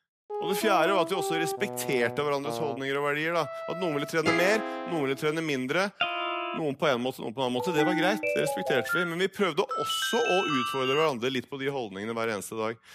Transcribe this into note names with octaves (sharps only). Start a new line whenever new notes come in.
G#4
E4
G4
B2
A#2
E5
C4 E4 G#4 F5
E4 F4 D#5 F5
B4 A5
D#4 G5 A5 F#6 B6
B4 D5 D7 E7
C#5 G#5
C5 E5 G5
F6 A6
E6
F#7
G6
E7
D6
F7